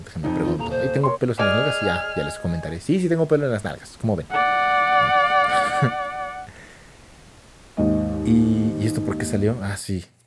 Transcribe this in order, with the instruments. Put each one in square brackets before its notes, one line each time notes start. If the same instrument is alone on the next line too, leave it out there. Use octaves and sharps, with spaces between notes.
[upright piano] F2 D#4
[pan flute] F4
[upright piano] D#1 [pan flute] A#5
[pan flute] C5
[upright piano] A#4 C#5 C6
[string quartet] G#4 F6 [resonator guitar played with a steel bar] D5 [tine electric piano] D#5 [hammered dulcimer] G#5
[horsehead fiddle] D5 F#5
[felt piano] D#2 G#2 D#5